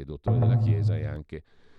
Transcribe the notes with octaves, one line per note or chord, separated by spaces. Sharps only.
A2
B2
A2
B2
A2
G#2